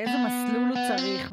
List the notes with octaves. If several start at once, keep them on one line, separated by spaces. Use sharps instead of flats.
B3
B3
C4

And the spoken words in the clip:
איזה מסלול הוא צריך?